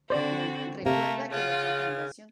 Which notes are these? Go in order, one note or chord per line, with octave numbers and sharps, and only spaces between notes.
D3 C4 F#4 C5 D5
C3 A3 A#3
C#3 F4 F#5